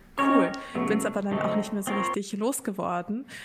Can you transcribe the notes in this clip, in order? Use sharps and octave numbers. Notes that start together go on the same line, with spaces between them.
C4 C#4 D#4 G4 A#4 C#5
C#3 F#3 A3 B3
D3 F#3 A3 C4 D#4
C4 F4 A#4 C#5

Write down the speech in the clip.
cool. Bin es aber dann auch nicht mehr so richtig losgeworden,